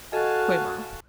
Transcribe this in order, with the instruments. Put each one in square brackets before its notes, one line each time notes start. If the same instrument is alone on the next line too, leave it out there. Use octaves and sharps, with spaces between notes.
[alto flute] F#4 [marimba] A4 D#5 [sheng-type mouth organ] F5 G#5 A5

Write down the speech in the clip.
会吗？